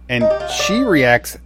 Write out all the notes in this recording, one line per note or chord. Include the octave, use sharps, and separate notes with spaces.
D#4
G4
F4
F#5
D5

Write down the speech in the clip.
and she reacts